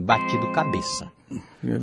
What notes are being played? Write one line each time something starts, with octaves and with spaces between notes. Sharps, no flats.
F3 G#3 C4 C5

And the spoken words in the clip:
batido cabeça, é